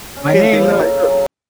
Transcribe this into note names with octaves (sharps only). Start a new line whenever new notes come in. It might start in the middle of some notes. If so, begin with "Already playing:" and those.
C#4
A#3 D#4 G#4 A4
A4
G#4 C#5 F5
F#3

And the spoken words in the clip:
Gente, una manito,